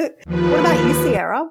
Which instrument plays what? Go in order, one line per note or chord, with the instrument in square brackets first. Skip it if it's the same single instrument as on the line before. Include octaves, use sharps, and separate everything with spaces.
[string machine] D#2 F3 B4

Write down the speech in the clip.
what about you, Sierra?